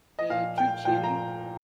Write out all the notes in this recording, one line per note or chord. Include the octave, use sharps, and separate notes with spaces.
D#5
A#2 F3 F5
G5
A#2 F3 G5
A#5